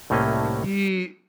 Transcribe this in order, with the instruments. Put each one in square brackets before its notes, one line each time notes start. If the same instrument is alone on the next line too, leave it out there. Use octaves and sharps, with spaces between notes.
[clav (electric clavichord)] C2 A2 A3 A#3 C#4 D#5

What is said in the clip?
e que,